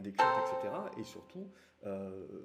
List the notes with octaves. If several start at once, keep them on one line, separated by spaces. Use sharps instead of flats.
C4 A4 A#4 C5